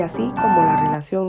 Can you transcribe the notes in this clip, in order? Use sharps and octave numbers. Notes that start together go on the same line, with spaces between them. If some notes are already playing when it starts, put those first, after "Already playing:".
Already playing: C#2 B2 G3
B2 G3 C#4
E2 A5
B2 G3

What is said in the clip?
así como la relación